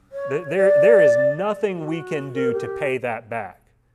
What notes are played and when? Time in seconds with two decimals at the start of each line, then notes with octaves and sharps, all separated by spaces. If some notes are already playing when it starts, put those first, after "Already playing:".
0.12 C#5
0.55 D5
1.74 F#4
2.33 A#4
2.52 G4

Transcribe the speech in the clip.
There, there is nothing we can do to pay that back.